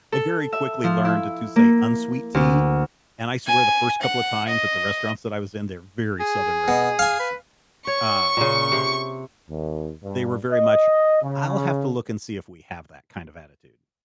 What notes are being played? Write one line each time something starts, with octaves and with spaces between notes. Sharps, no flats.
A4
E5
F3
E4
A#3
D2
G#5
F#5
D#5
G#4
B2
F5 G#5
B4
C#5 C#6
A#2 C#3
C3
D#2
G2
D#5
C#3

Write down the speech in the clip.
I very quickly learned to, to say unsweet tea, and I swear the first couple of times at the restaurants that I was in, they're very southern restaurants. Uh, they were very much. I'll have to look and see if we have that kind of attitude.